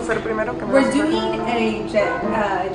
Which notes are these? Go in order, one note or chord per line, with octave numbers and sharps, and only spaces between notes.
B5
A3 A4
F4
F4 B4 C5
G3 A3 D#5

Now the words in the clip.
hacer primero? ¿Qué me We're doing a jet uh,